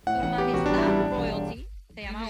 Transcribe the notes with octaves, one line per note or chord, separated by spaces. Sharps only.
A2 F#5
A1 F#5
B3 G4
A1 F#4
G3 D4
E4
G3 D4
G3
E1